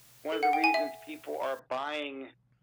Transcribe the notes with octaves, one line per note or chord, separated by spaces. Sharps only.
A4
F#5
G5
G#5
E5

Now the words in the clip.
one of the reasons people are buying